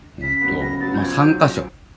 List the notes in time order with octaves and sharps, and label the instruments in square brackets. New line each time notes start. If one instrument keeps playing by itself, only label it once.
[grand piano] C#3 [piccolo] B6
[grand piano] F#3 B3
[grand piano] C#3 [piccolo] A#6
[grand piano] F#3 B3 [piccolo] A6
[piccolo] G6
[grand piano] A#1 [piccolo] G#6
[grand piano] F#3 [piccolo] G6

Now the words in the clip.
えーとまあ、3箇所、